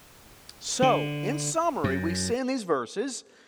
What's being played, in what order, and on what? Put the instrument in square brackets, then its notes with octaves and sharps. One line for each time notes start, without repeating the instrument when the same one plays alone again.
[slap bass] D3
F#2